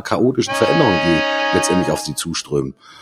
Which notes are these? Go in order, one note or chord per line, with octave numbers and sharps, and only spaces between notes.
C#4 D#4 G#5